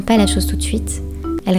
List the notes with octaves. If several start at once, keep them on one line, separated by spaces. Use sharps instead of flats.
D2
E4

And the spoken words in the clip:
pas la chose tout de suite, elle